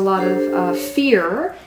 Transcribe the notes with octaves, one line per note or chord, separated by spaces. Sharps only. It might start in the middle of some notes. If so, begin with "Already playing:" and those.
D4 G4 A4 C5
C#5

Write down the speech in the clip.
lot of uh, fear